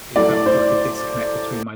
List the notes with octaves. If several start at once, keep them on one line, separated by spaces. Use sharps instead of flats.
A2 F#3 A3 D5
C5